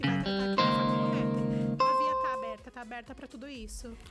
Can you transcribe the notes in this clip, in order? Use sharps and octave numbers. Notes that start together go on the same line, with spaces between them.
F#2 C#3
G3
C#2 C3 D#3 A#3 D#4 C5
C5